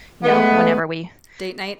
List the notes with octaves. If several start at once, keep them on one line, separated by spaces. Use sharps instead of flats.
G#3 A3 B3